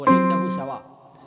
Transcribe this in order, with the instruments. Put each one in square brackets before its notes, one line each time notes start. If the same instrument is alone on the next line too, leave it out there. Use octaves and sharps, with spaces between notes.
[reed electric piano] F#3 C6 [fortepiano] C4